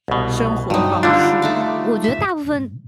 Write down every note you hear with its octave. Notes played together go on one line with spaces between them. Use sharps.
C2 B2
G2 F#3 D#4
D3 G3 D4 F4
A3 D#4 D6
E5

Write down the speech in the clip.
生活方式的，我觉得大部分